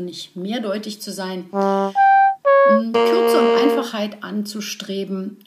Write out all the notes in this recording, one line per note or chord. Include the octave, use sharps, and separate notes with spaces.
G3
G5
C#5
A#3